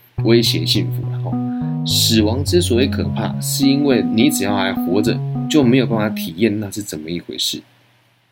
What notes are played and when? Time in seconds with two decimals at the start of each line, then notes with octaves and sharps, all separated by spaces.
0.18 B2
0.46 B2
0.75 B2
1.03 B2
1.32 B3
1.61 D#3
1.91 G#2
2.19 F#2
2.47 F#2
2.76 G#3
3.04 C#3
3.33 C#3
3.63 B3
3.91 B3
4.20 B3
4.49 B3
4.77 B3
5.06 C#3
5.35 B3
5.63 C#3
5.92 G#3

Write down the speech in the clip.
威胁幸福，然后死亡之所以可怕，是因为你只要还活着。就没有办法体验那是怎么一回事。